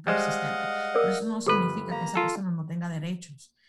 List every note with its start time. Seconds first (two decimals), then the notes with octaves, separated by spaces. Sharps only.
0.07 G3 G#3 C5 D#5 F5 F#5
0.95 A#4 D5
1.46 G1 G4 A4 B4
1.91 A#3 F5 A#5
2.15 F4 A4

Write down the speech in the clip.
preexistentes, pero eso no significa que esa persona no tenga derechos.